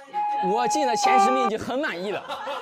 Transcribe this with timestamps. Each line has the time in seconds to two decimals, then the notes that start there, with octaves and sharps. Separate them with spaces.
0.14 G#5
1.04 G4 G5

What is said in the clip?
我进了前十名已经很满意了，